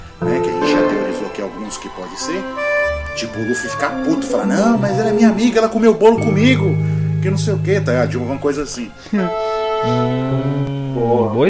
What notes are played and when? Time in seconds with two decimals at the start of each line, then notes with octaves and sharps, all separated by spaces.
0.22 F3 A4
0.61 G#1 C#2 B3 D4 D#4 A4 C5
2.20 C4
2.56 D5
3.33 G#6
3.65 C#5
3.79 F5
3.91 C4
4.10 C#4
4.30 B4
4.43 G3
4.57 G4
4.75 C3
4.88 F5
5.03 G#4
5.18 A3
6.17 G#2 D#3 G4 C#7
9.18 A4 E5
10.31 C3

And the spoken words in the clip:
né? Que a gente já teorizou aqui alguns que pode ser. Tipo, o Luffy ficar puto, falar, não, mas ela é minha amiga, ela comeu bolo comigo. Que não sei o que, tá ligado? De alguma coisa assim. Hum, Boa, boa, boa.